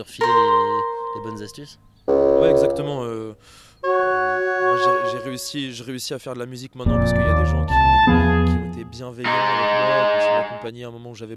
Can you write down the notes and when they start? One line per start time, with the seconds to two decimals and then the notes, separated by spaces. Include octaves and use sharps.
0.21 A#4 C5
2.08 C#2
3.84 F#4 C#5
6.86 F#1 F2 A#2 D5
7.25 D#2
7.70 C2 A5
8.07 E2 F3 B3 G#4
9.25 G#3 D#4